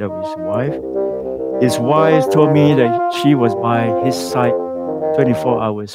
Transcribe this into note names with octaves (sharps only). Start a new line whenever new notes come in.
D#4
D#4
D#4
C2
C2
C2
G3
C2
C2
C2
G3
D#3
D#3
G2
C4
G2
D#3
G2
D#3
F4
F4
F4
F4
G3
A#2
C4
F4
F2
C4
F2
C4
C4
F2
D#3
D#3
D#2
D#3
D#2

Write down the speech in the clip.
up with his wife. His wife told me that she was by his side 24 hours